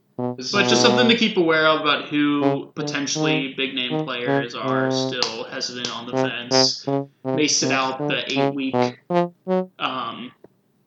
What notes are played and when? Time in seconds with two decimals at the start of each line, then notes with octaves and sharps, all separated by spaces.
0.19 B2
0.56 B2
2.42 C#3
2.79 D3
3.16 D#3
3.90 D#3
4.27 C#3
4.64 C3
6.13 C3
6.51 C3
6.87 C#3
7.25 C3
7.62 C3
7.99 D3
8.36 C#3
8.73 B2
9.10 F3
9.48 F#3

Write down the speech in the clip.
This But just something to keep aware of about who potentially big name players are still hesitant on the fence. May sit out the eight week, um,